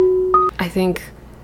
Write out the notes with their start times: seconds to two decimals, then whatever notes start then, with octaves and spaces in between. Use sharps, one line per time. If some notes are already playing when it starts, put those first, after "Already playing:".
Already playing: F#4
0.34 D#6